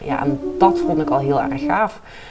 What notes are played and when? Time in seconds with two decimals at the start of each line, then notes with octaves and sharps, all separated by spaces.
0.09 C#4
0.25 D4
0.43 F#4
0.59 F4
0.82 D#4
1.04 D4
1.26 C#4
1.60 D4